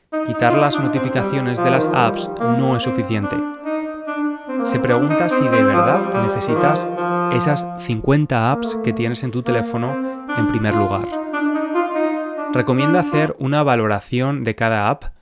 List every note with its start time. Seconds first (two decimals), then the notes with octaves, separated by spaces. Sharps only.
0.13 D#4
0.33 D#4
0.50 F4
0.54 D#4
0.74 D4
0.95 C4
1.17 G3
1.58 F3
1.73 D#3
1.87 F3
2.00 G3
2.40 A#3
2.82 C4
3.23 D4
3.65 D#4
4.07 D4
4.49 C4
4.59 A#3
4.69 C4
4.89 D4
5.10 D#4
5.31 C4
5.52 C4
5.73 F3
5.94 G3
6.14 G3
6.47 D#3
6.56 F3
6.97 F3
8.52 A#3
8.64 A3
9.46 A#3
9.87 C4
10.29 D4
10.71 F4
11.12 D#4
11.33 D4
11.54 D#4
11.75 F4
11.95 D#4
12.37 D4
12.79 D4
13.12 F4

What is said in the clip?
quitar las notificaciones de las apps no es suficiente se pregunta si de verdad necesitas esas 50 apps que tienes en tu teléfono en primer lugar. Recomienda hacer una valoración de cada app